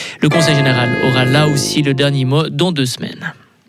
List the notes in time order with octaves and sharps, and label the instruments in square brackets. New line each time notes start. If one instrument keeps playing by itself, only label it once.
[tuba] G#1 [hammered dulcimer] F3 [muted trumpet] G#4 [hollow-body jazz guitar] D5 E5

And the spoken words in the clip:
Le conseil général aura là aussi le dernier mot dans deux semaines.